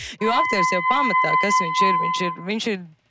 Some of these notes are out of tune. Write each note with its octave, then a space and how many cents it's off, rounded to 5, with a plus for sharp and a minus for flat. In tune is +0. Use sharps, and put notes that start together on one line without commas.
C6 -45